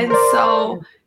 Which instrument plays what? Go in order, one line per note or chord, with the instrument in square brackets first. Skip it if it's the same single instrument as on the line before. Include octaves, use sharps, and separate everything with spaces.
[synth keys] A#4 D5 [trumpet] C5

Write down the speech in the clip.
And so